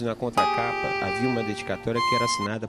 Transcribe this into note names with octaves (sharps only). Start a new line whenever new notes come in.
G4 G#4
C6